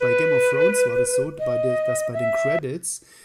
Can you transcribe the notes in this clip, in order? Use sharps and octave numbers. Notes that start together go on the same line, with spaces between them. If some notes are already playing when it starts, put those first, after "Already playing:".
Already playing: B4
D#5
E5